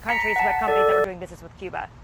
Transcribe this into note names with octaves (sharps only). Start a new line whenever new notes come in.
A#5 B6 C#7
F#5 A5
A4 D5